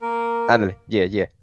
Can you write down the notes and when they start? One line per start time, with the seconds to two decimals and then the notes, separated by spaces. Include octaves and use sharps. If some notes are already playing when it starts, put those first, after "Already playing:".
0.02 A#3 A#4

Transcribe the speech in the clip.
Ándale, yeah, yeah.